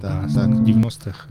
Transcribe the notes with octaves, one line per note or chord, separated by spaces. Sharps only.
D3
A3
C3
A#2